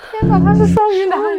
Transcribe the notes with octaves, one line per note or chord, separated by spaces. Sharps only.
C#3 F3
F2